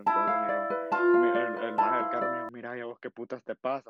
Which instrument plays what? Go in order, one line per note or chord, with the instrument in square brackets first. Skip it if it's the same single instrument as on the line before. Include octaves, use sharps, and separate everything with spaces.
[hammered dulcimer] E4 [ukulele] A5
[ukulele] F5
D5
B4
[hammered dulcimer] F4 [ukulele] A5
[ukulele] F5
D5
B4
[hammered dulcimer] E4 [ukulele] A5
[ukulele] F5
D5